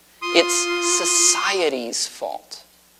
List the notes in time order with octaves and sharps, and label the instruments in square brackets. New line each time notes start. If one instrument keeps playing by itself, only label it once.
[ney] F4 [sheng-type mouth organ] C6 D#6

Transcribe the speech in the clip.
it's society's fault,